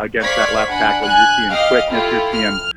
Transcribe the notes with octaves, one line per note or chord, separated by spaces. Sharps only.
C5 D5 F5 C#6 G#6 B6
D4 F#5 G#5 B5
G#5 F#6
G4 D#5 F5 F6
E4 F4 G4 A4
F6